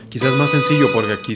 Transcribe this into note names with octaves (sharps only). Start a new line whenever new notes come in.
B4 D#6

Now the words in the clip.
quizás más sencillo porque aquí